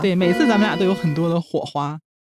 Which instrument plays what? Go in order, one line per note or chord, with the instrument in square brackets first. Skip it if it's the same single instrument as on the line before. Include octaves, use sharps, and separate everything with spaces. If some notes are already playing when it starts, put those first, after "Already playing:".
[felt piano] A#3 F4 F#4 [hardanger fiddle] B4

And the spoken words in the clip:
对，每次咱们俩都有很多的火花。